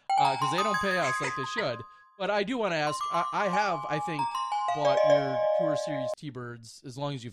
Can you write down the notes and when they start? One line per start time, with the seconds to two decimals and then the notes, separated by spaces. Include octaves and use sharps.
0.10 G5
0.18 G#5
0.25 A#5
0.42 C6
0.58 D#6
0.74 G#6
0.91 G#6
2.87 C6
3.01 D6
3.14 C6
3.53 G#5
4.19 A#5
4.35 C6
4.52 G#5
4.68 F5
4.85 D5
4.97 D#5
5.10 D5